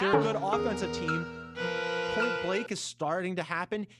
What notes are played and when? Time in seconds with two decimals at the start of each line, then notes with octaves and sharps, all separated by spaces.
0.13 D3 C#4 A#4
0.53 E2 G#4 A#4
1.08 E6 F6
1.56 F3 A#4 B4
2.20 F6 E7